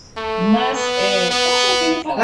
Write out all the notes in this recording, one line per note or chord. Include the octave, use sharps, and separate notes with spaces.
A3
B3
B3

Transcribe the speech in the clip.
Mas, é, não só queria falar.